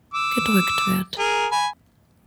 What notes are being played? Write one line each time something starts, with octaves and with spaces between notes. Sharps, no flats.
D6 E6
G#4 A#4
G#5 B5